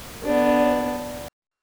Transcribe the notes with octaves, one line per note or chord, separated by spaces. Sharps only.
B3 D4